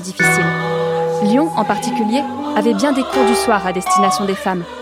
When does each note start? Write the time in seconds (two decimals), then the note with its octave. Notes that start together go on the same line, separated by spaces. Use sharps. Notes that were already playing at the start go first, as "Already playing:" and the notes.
0.19 E3 F#4 F#6 A6 C#7
0.61 B4 G#5
1.80 B3
2.37 D4
3.13 G4 A#4 G#5
3.86 F#5 C#6